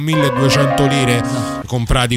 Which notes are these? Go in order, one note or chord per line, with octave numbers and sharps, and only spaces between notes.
C5
B3 B4 C#5
C5 D5
C#3
D5
C#5 D#5
C#3
F5 G5
B3
C#3
C#3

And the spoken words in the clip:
1200 lire comprati